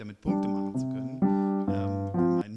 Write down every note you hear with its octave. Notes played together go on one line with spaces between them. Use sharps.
G3 D4
C3
G3 D4
G2
F3 C4 F4